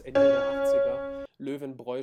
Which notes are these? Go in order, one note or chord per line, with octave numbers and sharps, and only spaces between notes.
C#4